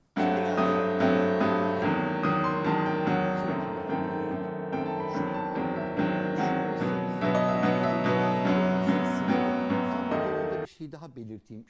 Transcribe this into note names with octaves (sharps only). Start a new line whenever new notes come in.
G2 F#3 A3 C4 F#5
G2 F#3 A3 C4 D#6
G2 F#3 A3 C4
G2 F#3 A3 C4 D#6
E2 D#3 F#3
E2 D#3 F#3 D#6
C6
E2 D#3 F#3 A5
G5
E2 D#3 F#3 F#5
F#2 D#3 A3 C4
F#2 D#3 A3 C4 G5
F#2 D#3 A3 C4
F#2 D#3 A3 C4 G5
A5
B5
E2 D#3 F#3 C4 B5
A5
E2 D#3 F#3 C4 G5
E5
E2 D#3 F#3 C4
E2 D#3 F#3 C4 F#5
B2 F#3 B3
B2 F#3 B3 E5
D#5
E5
B2 F#3 B3 F#5
E5
B2 F#3 B3
F#2 F#3 B3
F#2 F#3 B3
F#2 F#3 B3 G5
F#2 F#3 B3
D#2 D#3 A3 D#5